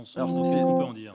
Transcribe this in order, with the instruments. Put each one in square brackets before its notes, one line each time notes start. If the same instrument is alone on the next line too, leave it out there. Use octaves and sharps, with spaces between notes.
[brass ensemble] F3 C4